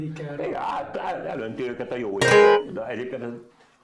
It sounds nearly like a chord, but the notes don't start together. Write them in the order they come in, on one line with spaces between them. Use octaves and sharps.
A#4 C4 B4 G#3